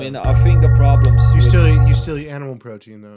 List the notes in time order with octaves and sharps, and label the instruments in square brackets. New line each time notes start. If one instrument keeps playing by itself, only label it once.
[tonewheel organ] F#1 C#2 A#2